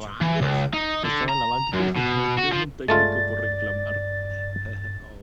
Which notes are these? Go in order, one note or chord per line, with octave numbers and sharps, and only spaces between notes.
E3
C#2
D#4
D3
A#5
F#2
B2
F#4
F3
G2 G#3 A3 F4 D5 A6